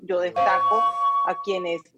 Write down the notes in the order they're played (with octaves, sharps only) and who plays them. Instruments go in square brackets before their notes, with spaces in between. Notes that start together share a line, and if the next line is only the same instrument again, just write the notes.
[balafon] C5 F5 [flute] C#6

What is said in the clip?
yo destaco a quienes